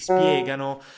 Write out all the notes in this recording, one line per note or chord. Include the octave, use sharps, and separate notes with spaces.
F#3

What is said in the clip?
spiegano